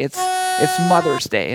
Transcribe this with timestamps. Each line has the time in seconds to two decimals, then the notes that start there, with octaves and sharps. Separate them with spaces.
0.16 F#4
1.00 F4